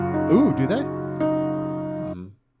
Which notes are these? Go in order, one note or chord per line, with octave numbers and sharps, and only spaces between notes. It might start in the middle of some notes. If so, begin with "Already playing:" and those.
Already playing: F#2 C#3 F4 F#4
D#4
D#4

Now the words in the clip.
ooh, do they? hmm